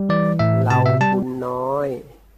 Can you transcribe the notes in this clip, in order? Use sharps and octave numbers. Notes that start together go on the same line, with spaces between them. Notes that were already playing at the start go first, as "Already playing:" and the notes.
Already playing: G3
E3 D5
A2 E5
C3 A5
E5
G3 A5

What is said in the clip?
เราบุญน้อย